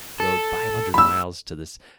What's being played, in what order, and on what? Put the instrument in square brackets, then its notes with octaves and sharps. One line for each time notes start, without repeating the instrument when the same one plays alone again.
[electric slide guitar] A4
[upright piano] B5 E6